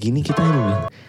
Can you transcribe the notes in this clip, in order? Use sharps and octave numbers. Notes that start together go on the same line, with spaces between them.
A3 F4 A4 D5
C#5
B4
C#5